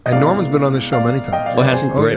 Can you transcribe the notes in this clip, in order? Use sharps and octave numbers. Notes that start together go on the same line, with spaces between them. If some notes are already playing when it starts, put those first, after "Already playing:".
D#5
C2 B2 G#3 C4 D5 F5
D5 F5
D#5 G5
D5 F5
B4 D5
C3 G#4 C5